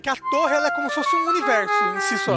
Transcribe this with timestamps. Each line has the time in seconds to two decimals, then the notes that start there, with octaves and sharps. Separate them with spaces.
0.25 C6
0.46 F5
0.89 D5
1.06 C#6
1.27 E6
1.42 G#4
1.66 G#4
1.96 G4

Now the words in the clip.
Que a torre, ela é como se fosse um universo em si só.